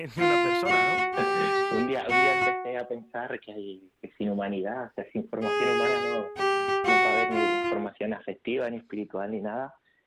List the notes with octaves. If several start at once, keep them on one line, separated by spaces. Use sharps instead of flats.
F4
F#4
G4
F#4
G#4
G4
F#4
F4